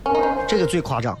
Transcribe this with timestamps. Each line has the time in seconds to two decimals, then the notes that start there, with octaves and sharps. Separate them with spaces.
0.06 C#4 A#4
0.15 D#4
0.20 C#4 C5
0.34 C5
0.48 A#4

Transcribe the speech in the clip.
这个最夸张。